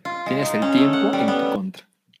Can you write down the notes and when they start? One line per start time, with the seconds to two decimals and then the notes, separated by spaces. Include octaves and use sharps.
0.05 F4
0.26 G#3
0.43 D#4
0.62 C#4
0.78 A3
0.93 F#5
1.13 G3
1.28 B3